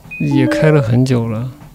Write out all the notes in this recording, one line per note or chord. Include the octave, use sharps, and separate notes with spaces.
D#7
D#4
D5
C#5